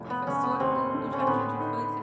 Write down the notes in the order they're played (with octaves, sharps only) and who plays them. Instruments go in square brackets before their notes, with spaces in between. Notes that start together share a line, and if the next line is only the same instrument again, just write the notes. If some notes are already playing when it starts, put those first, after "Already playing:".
Already playing: [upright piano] F1 A2 F3
[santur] B3
[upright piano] F1 [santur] C#4
[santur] B3
[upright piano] D#2 [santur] C4
[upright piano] D3
[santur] C#4
C4
[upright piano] A2 [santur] B3
[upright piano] D#4